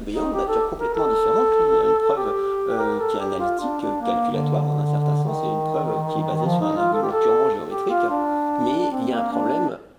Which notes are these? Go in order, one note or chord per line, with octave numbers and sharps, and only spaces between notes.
D#4
G4
A4
A#4
A4
G4
A#4
A4
G4
F4
D4
D4
A#3
D3
D#3
F3
D#4
F4
A4
G4
A4
G4
F4
D4
C4
A#3
D4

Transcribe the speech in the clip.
béant de nature complètement différente. Il y a une preuve euh, qui est analytique, calculatoire en un certain sens, et une preuve qui est basée sur un argument purement géométrique. Mais il y a un problème